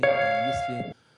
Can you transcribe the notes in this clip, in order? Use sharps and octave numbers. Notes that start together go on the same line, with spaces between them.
C#5 F5